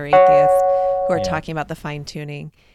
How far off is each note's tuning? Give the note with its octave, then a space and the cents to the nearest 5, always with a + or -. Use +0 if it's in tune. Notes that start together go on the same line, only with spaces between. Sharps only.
C#5 +0 F#5 +0